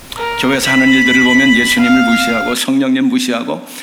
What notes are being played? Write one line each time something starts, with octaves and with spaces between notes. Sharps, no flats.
A#4
B5
F5